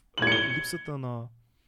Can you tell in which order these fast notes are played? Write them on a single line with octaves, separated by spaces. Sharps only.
F#7 G#6 C#7 G7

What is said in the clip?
а, липсата на